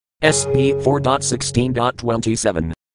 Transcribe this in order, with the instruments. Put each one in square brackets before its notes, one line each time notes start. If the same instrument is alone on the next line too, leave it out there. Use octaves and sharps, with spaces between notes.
[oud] F#2 C#3 G#4